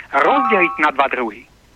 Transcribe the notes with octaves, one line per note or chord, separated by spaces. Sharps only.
D#6
G5
C#6
E6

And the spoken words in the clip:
rozdeliť na dva druhy.